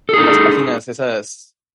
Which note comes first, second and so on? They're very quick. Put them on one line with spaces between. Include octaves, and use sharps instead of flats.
A4 G#4 D#4